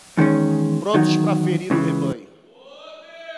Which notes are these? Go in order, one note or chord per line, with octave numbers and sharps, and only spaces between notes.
E2 D#3 G#3 C#4
E2 D#3 F#3
C#2 C#3 E3